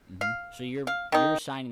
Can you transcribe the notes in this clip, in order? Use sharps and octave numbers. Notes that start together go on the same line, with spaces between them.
F5
F5
D#3 D#4